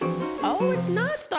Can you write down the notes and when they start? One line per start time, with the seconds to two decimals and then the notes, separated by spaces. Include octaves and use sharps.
0.01 E3 F3 C4 D4 F#4 G#4
0.20 C#4 D#4 F4 F#4 C5
0.38 D4 G#4 C5 C#5
0.60 F#3 G#3 F#4
0.74 C3 F3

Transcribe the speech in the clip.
Oh, it's not